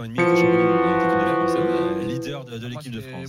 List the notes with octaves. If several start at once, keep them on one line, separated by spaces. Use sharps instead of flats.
E3 F3 F#4 C#7